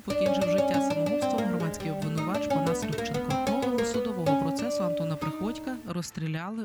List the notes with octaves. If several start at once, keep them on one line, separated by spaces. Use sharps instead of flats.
D4
C#4
D4
C#4
C#4
D4
D4
C4
A#3
G#3
G3
A3
D#4
D4
C#4
B3
A3
A3
A#3
B3
C4
C#4
B3
A#3
B3
C#4
D4
D#4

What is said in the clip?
покінчив життя самогубством громадський обвинувач Панас Любченко. Голову судового процесу Антона Приходька розстріляли